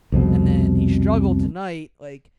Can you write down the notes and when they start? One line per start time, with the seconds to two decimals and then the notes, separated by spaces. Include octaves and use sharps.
0.12 C2 F2 B2